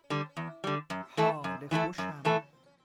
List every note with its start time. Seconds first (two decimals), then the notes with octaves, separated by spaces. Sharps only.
0.10 D3 G3
0.37 E2
0.64 D3 G3
0.90 F#2
1.17 E3 A3 E4 A4
1.44 F#2
1.71 E3 A3 E4 A4
1.98 F#2
2.25 E3 A3 E4 A4